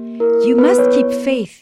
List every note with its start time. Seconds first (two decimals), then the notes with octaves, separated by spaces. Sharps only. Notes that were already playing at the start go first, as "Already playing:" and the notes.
Already playing: A#3 G4
0.20 E4 A#4
0.58 B3 B4
0.78 C#5